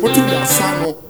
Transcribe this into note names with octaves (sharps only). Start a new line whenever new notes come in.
C3 C4
C4
D3 B3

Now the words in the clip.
yɛbɛtum yɛasɔ ano